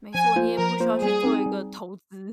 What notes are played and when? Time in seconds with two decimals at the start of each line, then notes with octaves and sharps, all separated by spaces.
0.14 F3 G#5
0.36 A#3 F4 C5
0.58 F3 A#4
0.80 A#3 F4 C5
1.02 G3 G#4
1.24 C4 D#4
1.46 G3